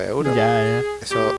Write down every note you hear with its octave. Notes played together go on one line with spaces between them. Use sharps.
G#4
A#2 G4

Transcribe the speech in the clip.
euros. Ya, ya. Eso,